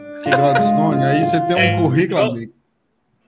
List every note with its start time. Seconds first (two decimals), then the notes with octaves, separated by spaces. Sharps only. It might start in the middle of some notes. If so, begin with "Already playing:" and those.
Already playing: D4
0.26 F4
0.58 G#3
0.91 F4
1.23 F4
1.56 G#2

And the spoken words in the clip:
Que Gladstone, aí você tem um é, currículo, igual, amigo.